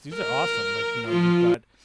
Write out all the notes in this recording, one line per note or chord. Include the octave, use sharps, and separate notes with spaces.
A#4
F3 F4